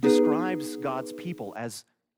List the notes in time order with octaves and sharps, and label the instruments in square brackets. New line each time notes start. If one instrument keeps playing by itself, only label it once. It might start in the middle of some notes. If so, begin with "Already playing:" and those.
[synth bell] B3 D#4 G#4 B4